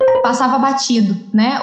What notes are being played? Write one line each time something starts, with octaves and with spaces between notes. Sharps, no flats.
C5
A#5
B4